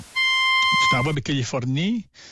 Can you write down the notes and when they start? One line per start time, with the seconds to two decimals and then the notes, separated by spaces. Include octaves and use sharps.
0.15 C6